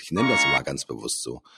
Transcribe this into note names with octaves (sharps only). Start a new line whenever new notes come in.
G#3 C#4 F4 A#5 C#6